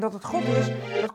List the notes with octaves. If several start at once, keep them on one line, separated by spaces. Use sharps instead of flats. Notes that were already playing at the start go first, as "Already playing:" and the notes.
B2 A3 C5 E5 G5
G4 G#4 A#4 D5 F5